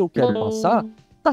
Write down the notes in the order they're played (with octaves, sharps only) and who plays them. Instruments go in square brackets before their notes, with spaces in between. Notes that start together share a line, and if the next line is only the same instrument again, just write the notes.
[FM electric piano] A#2
B3
G#2
A3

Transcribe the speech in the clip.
eu quero passar tá